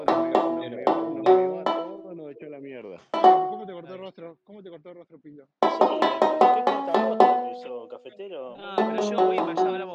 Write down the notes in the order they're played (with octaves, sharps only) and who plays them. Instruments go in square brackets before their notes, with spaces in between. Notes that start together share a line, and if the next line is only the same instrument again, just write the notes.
[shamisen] E3
E3
E3
F#3
E4
E4
F#4
E4
D#4
E4
D#4
B3
C#4
A3
B3
A3
G#3
F#3
E3
F#3